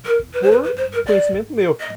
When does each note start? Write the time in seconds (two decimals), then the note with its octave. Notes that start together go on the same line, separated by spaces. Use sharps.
0.05 A#4
0.34 B4
0.42 C5
0.51 B4
0.63 B4
0.77 C5
0.92 A#4
1.07 D5
1.80 D#5